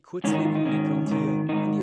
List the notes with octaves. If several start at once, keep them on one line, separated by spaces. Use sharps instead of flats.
G#2 D#3 C#4
D#4
F4
D#4
G#2 D#3 C#4
G#2
D#3
G#2 D#3 D#4